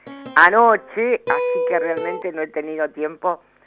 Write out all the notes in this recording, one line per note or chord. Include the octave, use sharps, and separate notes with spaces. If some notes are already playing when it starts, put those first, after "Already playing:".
C#4
C4
B4
A4